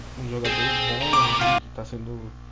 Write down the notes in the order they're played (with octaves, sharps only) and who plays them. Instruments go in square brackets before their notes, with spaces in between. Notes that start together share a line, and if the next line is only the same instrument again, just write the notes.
[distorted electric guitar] C4 [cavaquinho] G#4
[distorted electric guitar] C3 A#5
[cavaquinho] D6
F4